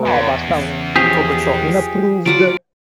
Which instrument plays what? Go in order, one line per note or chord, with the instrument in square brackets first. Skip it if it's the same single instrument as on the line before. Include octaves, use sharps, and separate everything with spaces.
[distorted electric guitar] E2
[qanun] F3 C#4 [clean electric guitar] G4 G#4
[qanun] F#3 F4 F#5 [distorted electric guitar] D5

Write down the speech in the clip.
No, basta un, Kogo Choice. un approved.